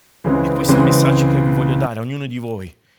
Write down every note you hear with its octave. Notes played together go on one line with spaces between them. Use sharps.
C#2 C#3 E3 G#3 C4
C#2 C#3 E3 G#3 C4